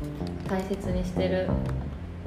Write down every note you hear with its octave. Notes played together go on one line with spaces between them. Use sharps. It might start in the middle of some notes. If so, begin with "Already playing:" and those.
Already playing: D3
F2
G3
G1
F2
C2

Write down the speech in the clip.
大切にしてる